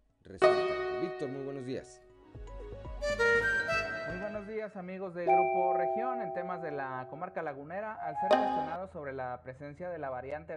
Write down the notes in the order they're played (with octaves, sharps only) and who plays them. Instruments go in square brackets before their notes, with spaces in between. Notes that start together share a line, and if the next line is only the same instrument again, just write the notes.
[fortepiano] F#4 D#5
[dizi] D5
A#4
G6
E5
[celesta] F#4 E5 G5 D7
[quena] F5
G#5
[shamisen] C4 D#5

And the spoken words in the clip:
resultado. Víctor, muy buenos días. Muy buenos días amigos de Grupo Región. En temas de la comarca lagunera, al ser cuestionado sobre la presencia de la variante